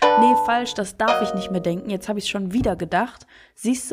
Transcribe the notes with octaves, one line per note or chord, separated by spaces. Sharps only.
D3 D4 A4 B4
F#3 A#3 D#5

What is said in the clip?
nee, falsch, das darf ich nicht mehr denken, jetzt habe ich schon wieder gedacht, siehst